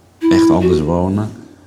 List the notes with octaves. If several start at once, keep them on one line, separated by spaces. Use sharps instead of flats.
E4
F#4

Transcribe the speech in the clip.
echt anders wonen,